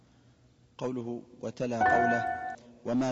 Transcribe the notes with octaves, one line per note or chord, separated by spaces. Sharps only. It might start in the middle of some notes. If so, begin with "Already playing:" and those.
F5 F#5 A6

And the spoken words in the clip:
قوله وتلا قوله وما